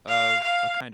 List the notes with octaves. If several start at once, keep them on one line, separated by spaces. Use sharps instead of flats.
F5
F5